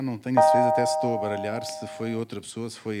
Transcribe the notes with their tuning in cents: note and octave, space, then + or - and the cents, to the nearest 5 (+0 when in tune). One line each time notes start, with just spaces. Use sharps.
D#5 +0 G5 +0 A#5 +5